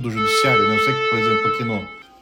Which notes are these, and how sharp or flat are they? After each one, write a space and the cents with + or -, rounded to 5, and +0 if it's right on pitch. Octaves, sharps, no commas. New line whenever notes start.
A4 -5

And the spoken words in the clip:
do judiciário. Né? Eu sei que, por exemplo, aqui no,